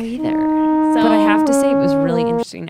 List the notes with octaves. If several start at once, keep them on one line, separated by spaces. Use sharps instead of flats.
D#4
C#4
A#3